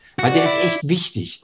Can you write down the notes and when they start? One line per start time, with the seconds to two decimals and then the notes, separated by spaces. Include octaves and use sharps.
0.19 F#4
0.33 D5
0.46 E4